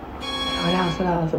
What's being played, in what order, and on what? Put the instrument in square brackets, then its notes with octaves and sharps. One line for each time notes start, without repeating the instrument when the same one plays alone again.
[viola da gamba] C4 [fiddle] G#5 C#6